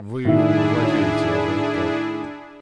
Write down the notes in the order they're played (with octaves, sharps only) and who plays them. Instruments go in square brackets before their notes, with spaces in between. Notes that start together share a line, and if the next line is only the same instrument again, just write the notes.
[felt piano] A2 D#3 E5 [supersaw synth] D4 E4 G#4